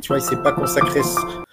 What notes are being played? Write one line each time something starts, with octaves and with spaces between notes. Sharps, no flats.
F3 E6
E6
F3
D6
F3
E6
F3 D6
C6
F3
D6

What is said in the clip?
Tu vois, il s'est pas consacré,